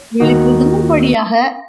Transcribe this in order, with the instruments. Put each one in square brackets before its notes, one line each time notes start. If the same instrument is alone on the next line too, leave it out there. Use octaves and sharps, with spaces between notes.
[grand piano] D#2 D#3 A#3 D#4 F#4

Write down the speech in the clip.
விழிப்புதுங்கும்படியாக